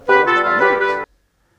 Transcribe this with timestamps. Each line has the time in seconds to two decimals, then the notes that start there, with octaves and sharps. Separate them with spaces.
0.08 B3 G4 B4
0.26 F4 A4
0.36 G3
0.43 F4 A4
0.61 G3 G4 B4
0.79 G4 B4
0.88 D3